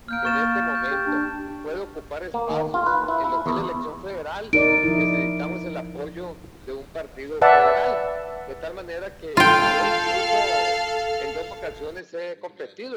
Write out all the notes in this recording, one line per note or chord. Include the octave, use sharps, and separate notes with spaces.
A#3 F6 G6 D7
C#6 A6 E7
G6
G4
D4
A#3
D#3
F4
B4
E4
E4
E2
D#4 A#4 D5 D7
F3 E4
B4 D5 E5 F#5 A5
F4 A4 F5 G5